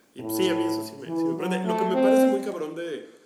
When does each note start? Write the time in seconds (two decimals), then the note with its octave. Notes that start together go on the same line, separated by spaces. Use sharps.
0.19 A2
1.06 E3
1.36 F#3
1.64 A3
1.94 C4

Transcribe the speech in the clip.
Y sí, a mí eso sí me, sí me prende. Lo que me parece muy cabrón de,